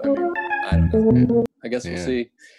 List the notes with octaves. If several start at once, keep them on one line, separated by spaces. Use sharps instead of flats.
C#4
F4
A5
G#5
E2
A3
B2
A#3